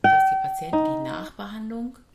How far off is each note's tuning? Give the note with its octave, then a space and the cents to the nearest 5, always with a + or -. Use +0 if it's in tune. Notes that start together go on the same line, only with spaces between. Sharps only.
G5 -35
D#4 +10